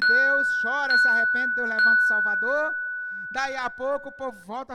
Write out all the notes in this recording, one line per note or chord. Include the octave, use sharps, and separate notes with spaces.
F#6
F#6
F#6